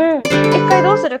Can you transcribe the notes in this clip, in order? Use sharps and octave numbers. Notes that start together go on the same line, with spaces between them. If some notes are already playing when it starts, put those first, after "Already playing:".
D5
D3 G3 D4 C5
A4
B4
C5